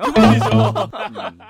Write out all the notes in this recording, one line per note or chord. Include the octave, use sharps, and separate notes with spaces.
A3
A2 A#3
A2